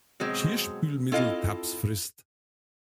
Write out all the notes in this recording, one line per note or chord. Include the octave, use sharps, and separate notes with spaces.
B2 F#3 G#3 C4
C4 E4 F4 A4 D#5 F5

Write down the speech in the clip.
Geschirrspülmittel-Tabs frisst.